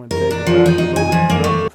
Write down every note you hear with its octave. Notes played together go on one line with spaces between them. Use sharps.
A#4
D4
F3
D#4
D#4
G#5
F3
A#3
A3